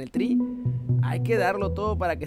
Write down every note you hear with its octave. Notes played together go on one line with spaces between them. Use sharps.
B3
B4
B2
B2
B3
B4
E2
E2